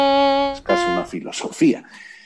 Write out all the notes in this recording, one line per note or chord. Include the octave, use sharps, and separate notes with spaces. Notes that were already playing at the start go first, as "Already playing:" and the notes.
Already playing: C#4
F4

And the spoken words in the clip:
de vida, es casi una filosofía.